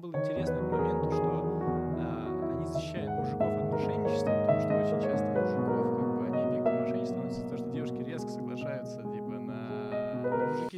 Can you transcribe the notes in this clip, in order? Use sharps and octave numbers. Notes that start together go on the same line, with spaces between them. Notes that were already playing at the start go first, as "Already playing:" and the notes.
D#3 C#5
E2
B4
F#3
A#4
E2 G#4
D#3
G#4
E2
F#3 G#4
F#4
E2
F#4
D#3
E4
E2
F#4
F#3
E4
E2
D#3 E5
G#2
F#5
A#3
G#2 E5
D#3
A#4
G#2
A#3 C#5
G#2 D#5
D#3 E5
G#2 D#5
A#3
C#5
G#2
F#3 B4
B2
A#4
A#3
B2
F#3
D#5
B2
A#3 E5
B2
F#3
B2
A#3
B2
G#3
G#3
B2
B2 D#5
G#3
G#3
B2
B2
G#3
G#3 D#5
B2
B4
B2 A#4
B4